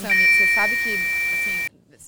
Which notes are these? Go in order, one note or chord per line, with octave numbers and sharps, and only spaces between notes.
A#6 D7